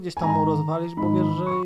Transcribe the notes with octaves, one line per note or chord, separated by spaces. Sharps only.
G#5
G#2 D#3 A#5
G#2 D#3 B5
B5
C#6